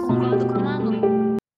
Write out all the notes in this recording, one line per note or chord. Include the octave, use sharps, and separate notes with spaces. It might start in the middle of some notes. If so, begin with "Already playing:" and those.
Already playing: F4
B2
G4
G3
A3
G4